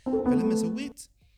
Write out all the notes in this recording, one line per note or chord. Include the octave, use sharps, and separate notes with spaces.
C4
A4
C4
B3
A3